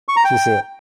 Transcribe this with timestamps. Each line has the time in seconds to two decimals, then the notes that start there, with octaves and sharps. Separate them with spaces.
0.08 C#6
0.16 A#5
0.24 G5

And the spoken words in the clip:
就是